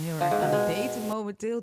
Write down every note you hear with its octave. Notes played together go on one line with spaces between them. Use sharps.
F3
G#2
B2
G#3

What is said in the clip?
heel erg aan het daten momenteel.